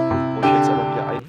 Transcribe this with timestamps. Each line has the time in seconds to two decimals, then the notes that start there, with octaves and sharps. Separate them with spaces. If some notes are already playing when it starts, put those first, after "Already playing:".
Already playing: C3 E4
0.11 C3
0.42 D3 G4
0.75 D3